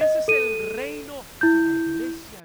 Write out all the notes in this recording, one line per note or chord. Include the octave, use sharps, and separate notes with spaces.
D#5
A4 D#7
E4 G6